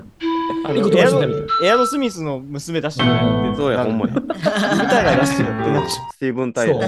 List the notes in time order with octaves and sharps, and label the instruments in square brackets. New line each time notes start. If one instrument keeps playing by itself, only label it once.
[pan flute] E4
A4
E6
[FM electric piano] A1 B2 E3 [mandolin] A3 F#5 [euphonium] B3 [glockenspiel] G7
[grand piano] C#3
A#1
C#4
A2
G4
A#5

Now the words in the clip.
あのエアロエアロスミスの娘出してくれよって。うんそうや、ほんまや。スティーブン・タイラー出してよってう。なんっちゃう。スティーブン・タイラー。